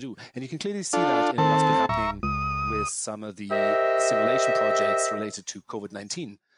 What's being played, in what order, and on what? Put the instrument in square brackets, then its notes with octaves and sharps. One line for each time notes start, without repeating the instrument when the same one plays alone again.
[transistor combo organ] D4 F4 A4
[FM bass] D#3 [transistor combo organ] C4 A4 A5
[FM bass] D1 [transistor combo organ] E5 A#5 C#6
[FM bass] C#2 [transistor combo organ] D#6
[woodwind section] G4 A#4 C5 D#5 E5